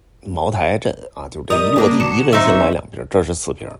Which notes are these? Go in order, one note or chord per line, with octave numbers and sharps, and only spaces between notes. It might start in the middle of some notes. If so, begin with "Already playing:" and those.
G3 A#4 D#5 D#6
G3 A#3 D4
D3 F#3 C#7 E7
F#3 C4 D#4 E5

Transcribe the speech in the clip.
茅台镇啊，就这一落地，一人先来两瓶，这是四瓶。